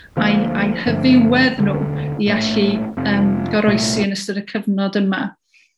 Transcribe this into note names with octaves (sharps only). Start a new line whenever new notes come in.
D2 D3 F3 A#3
G2 D3 F3 A3
E1 D2 D3
A#1 A2 F3 A3
F1 F2 C3 F3
C2 A#2 A3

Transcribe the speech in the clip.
a'i, ai hyfiwedd nhw i allu um, goroesi yn ystod y cyfnod yma.